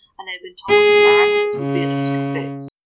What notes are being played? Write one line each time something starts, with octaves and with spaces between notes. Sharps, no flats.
G#4
C#3